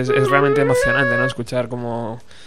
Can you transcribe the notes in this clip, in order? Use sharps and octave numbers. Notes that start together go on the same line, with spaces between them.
G#4
F#4
G#4
A4
B4
C#5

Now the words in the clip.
es, es realmente emocionante, ¿no? Escuchar cómo,